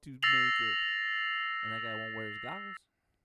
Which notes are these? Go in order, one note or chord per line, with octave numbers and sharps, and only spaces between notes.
E6 A6 A#6 C7 F7 F#7